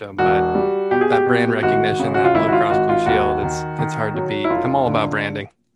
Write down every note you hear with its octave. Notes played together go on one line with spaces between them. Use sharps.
E1 F#4
G3
B2 G4
G#4
G4
B2
G#1 F#4
C#3
F#4
F4
G#1 E4
F#4
F4
G#1 F#4
F4
D#2 F#4
D#3
D#3
F#3
E4
F1 F4
D3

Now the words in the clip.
them but that brand recognition that blue cross blue shield it's it's hard to beat i'm all about branding